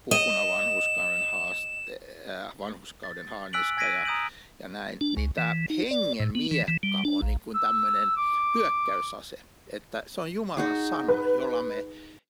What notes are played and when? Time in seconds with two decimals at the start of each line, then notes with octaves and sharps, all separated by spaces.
0.11 D#5 E7
3.04 A6
3.53 G#5 E6 F#6 B6 D7 F#7
3.77 G#5 G#6 A#6 B6 D7 D#7
4.05 A#5 D#6 G6 D#7 F#7
5.01 D4
5.17 C#2
5.38 E3
5.70 D#4
5.91 D5
6.20 A2
6.35 B3
6.51 E3
6.68 E3
6.83 G3
7.05 D4
7.22 A#1
7.55 E6
8.17 D6
10.57 D#4 F#4 G#4
11.08 B4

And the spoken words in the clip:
pukuna vanhuskauden, haaste, äh, vanhuskauden haanniska ja, ja näin, niin tämä hengen miekka on niin kuin tämmöinen hyökkäysase. Että se on Jumalan sana, jolla me